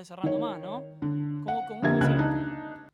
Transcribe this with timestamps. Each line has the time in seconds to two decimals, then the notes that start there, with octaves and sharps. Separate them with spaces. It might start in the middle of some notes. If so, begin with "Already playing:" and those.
0.23 D#3 C#5
1.02 D3
1.48 F#5
1.82 F2 D3 A#3 G4 E5 G#6
2.01 C#2 C#3 F#6 G#6
2.18 D4 D#4